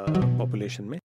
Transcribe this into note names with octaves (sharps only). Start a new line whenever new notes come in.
D#3
F#3
B2